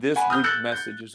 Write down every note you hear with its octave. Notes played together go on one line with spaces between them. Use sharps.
F#5 G#5 B5
D#6 F6 G6
E6 F#6 G6 A6 C#7 F#7
G6